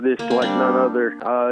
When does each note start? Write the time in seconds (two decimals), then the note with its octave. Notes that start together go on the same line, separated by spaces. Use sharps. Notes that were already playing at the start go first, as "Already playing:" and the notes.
0.19 A#3
0.31 C4
0.42 G3 D4